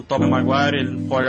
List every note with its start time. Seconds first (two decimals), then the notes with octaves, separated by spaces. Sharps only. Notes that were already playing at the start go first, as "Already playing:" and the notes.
0.18 G#2 E3 B3 D4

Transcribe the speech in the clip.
o Tobey Maguire, ele pode